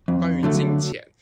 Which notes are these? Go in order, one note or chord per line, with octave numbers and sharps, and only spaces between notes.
F2
D3 F#3 A3